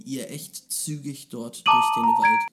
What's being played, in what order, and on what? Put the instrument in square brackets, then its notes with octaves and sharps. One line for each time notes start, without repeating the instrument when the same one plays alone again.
[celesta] A5 A#5 D6 D#6 D#7 F#7
A5 A#5
A#5 G#6 D7